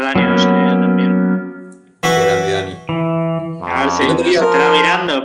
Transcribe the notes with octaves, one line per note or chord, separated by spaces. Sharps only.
F#3 A#3 B3 C#4
E3 E4 F#4 B4
E3
F2
F3 A#4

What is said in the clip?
Dani Avellaneda también. Qué grande Dani. A ver si nos estará mirando